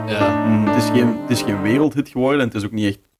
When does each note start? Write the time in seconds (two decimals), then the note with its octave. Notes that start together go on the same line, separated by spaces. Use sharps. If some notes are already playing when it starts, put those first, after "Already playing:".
Already playing: A2 A3 D#4
0.21 D4
0.67 D4
1.12 D3 G3 C4 D#4